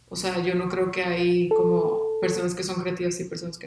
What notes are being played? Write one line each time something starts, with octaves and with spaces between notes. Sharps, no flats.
A4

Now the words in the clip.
O sea, yo no creo que hay como personas que son creativas y personas que